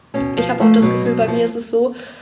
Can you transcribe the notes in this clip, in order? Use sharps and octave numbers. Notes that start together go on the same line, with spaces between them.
B2 C#4
F3 B3
F3 A3
B2 F#3
B2
F3